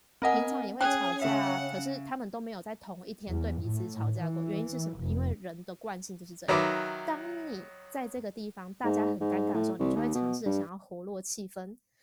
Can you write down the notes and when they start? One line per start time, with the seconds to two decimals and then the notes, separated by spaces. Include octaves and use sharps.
0.22 C4 A#4 D#5 F#5 G#5
0.81 C#4 G#4 G5 F#6
1.22 C#3 E5 F#5
3.28 E2
3.62 A2
4.19 E3
4.99 F1
6.48 D#3 F#3 B4 E5 D6
8.84 G#2
9.21 G#2
9.54 A2
9.79 C2
9.95 D#2
10.15 B2
10.46 G2